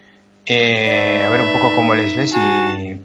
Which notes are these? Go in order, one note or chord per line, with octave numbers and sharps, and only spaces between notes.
A3 D#4 B4 D5 E5
F#4 G#5 A5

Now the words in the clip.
Eh, a ver un poco cómo les ves y